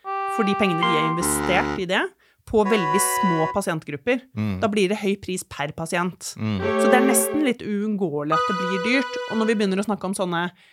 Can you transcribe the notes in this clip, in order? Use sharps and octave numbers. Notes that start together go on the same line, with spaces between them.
G4
A#3 C6
D2
F#4 B4 C#5 B5
A3 G4 C#5
B4 D#6 F#6